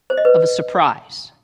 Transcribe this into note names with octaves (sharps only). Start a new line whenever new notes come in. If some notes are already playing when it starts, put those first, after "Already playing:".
C5
D#5
B4